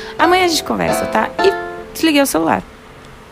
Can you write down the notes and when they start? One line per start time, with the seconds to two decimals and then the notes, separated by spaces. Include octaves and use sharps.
0.19 G4 F#5
0.88 A3 B3 C4 E4
1.39 F4 A4